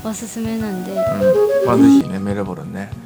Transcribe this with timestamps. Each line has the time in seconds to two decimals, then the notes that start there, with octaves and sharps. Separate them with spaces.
0.96 E5
1.20 C5
1.34 G#4
1.48 C#5
1.61 G4
1.77 C#4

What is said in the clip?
おすすめなんで、うん。うん、まあぜひねメルボルンね。